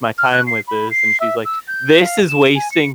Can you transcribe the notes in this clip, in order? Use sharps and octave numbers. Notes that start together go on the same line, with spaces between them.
F6
F#6
C7
B5
C7
E5
E6
G6
F5
E7
G#5
C#7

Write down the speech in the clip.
my time with this." And she's like, "This is wasting